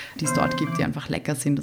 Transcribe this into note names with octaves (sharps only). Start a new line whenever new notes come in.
C#3 E3 F3 B3 D4 C5
C4
C3 E3 D6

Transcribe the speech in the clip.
die es dort gibt, die einfach lecker sind.